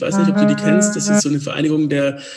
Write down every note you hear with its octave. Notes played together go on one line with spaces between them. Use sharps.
G3
G#3
G#3
G#3